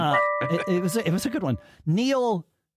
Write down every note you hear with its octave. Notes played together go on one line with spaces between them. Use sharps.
D5 B5 D6 A#6 B6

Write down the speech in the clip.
Uh, it, it was a, it was a good one. Neil